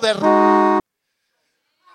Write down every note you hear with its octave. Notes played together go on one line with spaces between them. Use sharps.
G#3 D#4 F#4